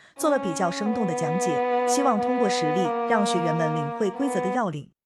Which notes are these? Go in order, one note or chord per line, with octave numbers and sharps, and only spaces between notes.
C#4
B3
B3
A#3
B3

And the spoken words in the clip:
做了比较生动的讲解，希望通过实例让学员们领会规则的要领。